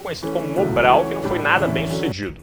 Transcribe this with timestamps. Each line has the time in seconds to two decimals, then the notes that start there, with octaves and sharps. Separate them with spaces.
0.23 E3 A3 C#4
0.56 C#2 B2 F#3 A3 E4
0.90 E3 A3 C#4 F#4 C#5
1.24 A2 G3 D4 G4
1.57 E2 D3 A3 C#4 E4
1.90 D3 F#3 C#4